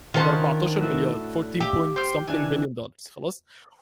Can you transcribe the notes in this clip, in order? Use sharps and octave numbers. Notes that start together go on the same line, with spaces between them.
D#3 C#4 D4 F4 C5 F#5 A5
A2 F#4 E5
G4 E5
C5 G5 F6
D#3 E3 D4 G#5